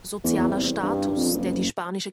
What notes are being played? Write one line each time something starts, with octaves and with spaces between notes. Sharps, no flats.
E2
E2
C2
G2
F2
F#1